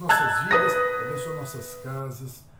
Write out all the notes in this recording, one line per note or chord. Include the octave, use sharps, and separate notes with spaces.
A5 E6 F#6 G#6
B4 D#6 A#6